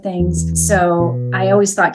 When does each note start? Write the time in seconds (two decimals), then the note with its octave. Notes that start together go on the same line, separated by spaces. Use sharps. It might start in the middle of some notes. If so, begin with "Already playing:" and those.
0.20 E2
1.00 B2